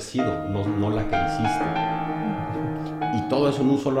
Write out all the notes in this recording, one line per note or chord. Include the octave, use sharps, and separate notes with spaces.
D#3 D#5 F5
G#2
D#3 F5 G5
F#5 G#5
A1
G5 A5
D#3
D#3
A1 F#5 G#5
D#3